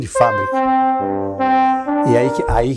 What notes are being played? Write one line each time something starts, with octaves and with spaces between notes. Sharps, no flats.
C5
C4
G2
C4
D4
A#4